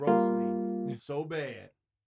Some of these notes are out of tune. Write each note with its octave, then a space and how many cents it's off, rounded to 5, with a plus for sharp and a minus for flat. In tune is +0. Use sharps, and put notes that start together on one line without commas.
G3 +5 A#3 +0 F4 -5